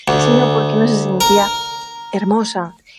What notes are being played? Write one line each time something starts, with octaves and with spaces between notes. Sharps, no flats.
D2
A#4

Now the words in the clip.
sino porque no se sentía hermosa.